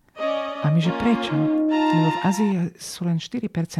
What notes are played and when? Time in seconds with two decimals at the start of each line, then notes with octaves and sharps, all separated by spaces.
0.18 C#4 D5 D#5
0.84 A#3 C#4 F4
1.30 D#4
1.70 F4 A5 A#5